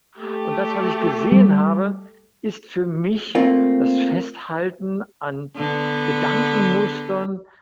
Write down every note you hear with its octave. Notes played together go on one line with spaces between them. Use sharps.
A3 G4
G3
A3 A#3 C4 F4
D3 B3